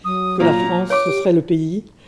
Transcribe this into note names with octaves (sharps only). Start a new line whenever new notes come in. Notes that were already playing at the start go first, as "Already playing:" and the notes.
F#3 D#6
A#2 A#5
C#5 D6 D7
G4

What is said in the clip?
que la France, ce serait le pays